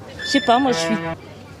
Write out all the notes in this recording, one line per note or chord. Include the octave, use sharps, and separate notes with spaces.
A6
E3